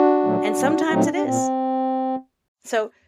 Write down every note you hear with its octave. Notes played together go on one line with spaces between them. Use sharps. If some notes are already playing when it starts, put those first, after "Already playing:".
Already playing: D4 F#4
A#2 F#3 A3
A#2 F#3 A3
F#4
A#2 F#3 A3 C4 D#4
D4
D4
A#2 C4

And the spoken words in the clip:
And sometimes it is. So